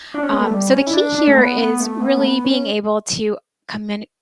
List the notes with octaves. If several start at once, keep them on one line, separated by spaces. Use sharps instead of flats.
D4
C#4
B3
A3
G3
C#4
E4
D4
D4
A3
B3
B3
A3
B3
A3
B3
C#4